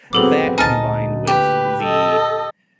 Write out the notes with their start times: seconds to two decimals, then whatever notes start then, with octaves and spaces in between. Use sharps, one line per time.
0.13 F#3 B3 C4 G#4 A4 D6
0.58 D2 A#2 D#4 G#5 A5 F6 A6
1.27 G4 B4
1.82 A4 D#5